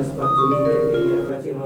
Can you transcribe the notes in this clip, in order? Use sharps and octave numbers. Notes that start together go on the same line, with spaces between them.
D#6
C#6
D5
A#4
F4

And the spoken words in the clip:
أصبحت منك في نعمة